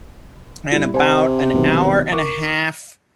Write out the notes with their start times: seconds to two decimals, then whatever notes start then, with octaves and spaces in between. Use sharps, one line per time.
0.72 G3 E4
0.94 C3 C5 G#5
1.53 B1 D#3 B3
2.12 A#4 C#6 D6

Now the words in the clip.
and about an hour and a half,